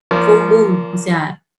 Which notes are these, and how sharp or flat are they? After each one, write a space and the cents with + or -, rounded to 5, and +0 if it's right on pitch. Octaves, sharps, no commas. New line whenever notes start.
F3 -20 A#3 +0 D5 -45